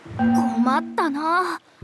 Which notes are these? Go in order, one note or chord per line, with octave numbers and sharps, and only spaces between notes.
A#3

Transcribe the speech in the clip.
困ったな。